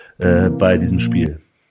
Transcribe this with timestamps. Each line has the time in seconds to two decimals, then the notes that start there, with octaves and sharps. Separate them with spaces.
0.25 C3 E3 A#3
0.83 A#2 F3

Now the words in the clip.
äh, bei diesem Spiel.